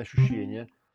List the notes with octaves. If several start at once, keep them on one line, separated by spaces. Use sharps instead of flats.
C3
G#3
C4